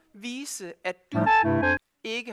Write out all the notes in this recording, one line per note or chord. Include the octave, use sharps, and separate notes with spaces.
A2 F3 G3 A3
A4 G#5 A5
G2 C3 A3 E4
F2 D4 C5 G#5